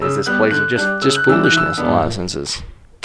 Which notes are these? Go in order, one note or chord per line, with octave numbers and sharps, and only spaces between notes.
C#3 E6
G3 B3 F#6
D3 F#6
G3 D4 F#6
C#3 E6
F#6
E3 G3 D4 E6
F#6
E3
E6
B3 D4